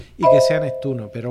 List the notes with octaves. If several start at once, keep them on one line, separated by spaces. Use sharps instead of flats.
C5 D#5 E5 B5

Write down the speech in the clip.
y que sea Neptuno. Pero